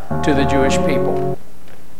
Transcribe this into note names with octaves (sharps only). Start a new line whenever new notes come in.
D#2
D#2
F#3
C#3